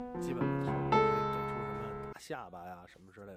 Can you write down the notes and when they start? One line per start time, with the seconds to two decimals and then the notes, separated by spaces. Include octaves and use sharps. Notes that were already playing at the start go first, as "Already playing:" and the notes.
Already playing: B3
0.15 F3
0.41 C#3
0.67 C#2
0.92 G#3 A4